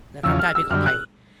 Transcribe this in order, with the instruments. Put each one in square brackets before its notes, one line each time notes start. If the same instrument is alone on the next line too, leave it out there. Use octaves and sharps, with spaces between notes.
[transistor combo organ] E2 C#3 F3 [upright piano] E6
[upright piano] F6
E6
[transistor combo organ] F#2 D3 G3 [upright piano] F6
[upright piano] F#6